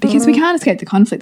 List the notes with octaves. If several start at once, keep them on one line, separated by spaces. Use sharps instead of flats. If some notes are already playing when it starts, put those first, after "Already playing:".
C#4
G#3
A3
A#3